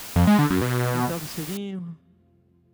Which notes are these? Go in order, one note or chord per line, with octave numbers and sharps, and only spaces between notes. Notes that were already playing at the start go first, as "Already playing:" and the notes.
F2
G#3
D3
F#2
B2